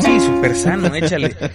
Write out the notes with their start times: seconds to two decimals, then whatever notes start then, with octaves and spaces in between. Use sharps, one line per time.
0.05 C#4 F4